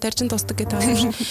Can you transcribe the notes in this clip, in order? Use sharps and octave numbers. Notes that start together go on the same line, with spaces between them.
G2
D2 B2 D3 A#3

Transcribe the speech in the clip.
даржин дуустдаг гэдэг байгаа юм.